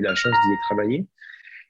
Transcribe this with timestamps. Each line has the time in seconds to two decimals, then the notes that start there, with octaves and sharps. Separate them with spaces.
0.08 F6
0.16 A#6
0.24 F6
0.32 A#5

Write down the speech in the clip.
la chance d'y travailler.